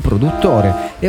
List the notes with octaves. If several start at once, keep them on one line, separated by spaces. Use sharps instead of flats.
G#3 E4 F4 D#5 F5 G5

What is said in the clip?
produttore e